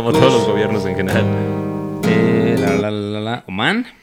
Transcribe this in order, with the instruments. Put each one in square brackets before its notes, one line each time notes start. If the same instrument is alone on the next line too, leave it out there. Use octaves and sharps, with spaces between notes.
[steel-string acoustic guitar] F2 C3 G3 A#4
G#2 D#3 G3
F2 C3 F3 G#3 G#4
G4
G#4